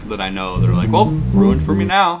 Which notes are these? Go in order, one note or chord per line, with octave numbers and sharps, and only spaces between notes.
A#1
F3
A2
D#3
B1
G3
D#2
G2